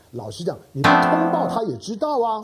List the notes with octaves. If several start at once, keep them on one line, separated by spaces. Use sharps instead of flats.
F3 A3 B3 C4 D4